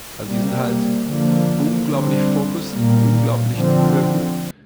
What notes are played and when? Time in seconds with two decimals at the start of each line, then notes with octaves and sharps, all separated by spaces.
0.23 C3 G3 A#3
1.06 D3 F3 A#3
1.88 D3 G3 C4
2.70 A#2 G3 A#3
3.53 D3 F3 C4